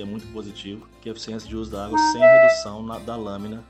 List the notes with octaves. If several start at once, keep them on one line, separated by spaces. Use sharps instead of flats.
D#4
E5